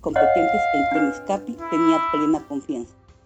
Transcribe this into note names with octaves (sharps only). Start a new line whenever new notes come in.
C#5 D#5 F5 F#5
D4 B4
E4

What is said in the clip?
competentes en quienes Capi tenía plena confianza,